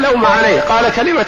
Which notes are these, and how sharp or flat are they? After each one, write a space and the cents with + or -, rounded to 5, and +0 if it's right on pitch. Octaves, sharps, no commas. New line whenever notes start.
D5 +0 A5 +5